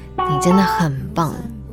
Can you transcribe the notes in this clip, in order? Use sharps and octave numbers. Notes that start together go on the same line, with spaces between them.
F#4
A4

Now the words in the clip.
你真的很棒。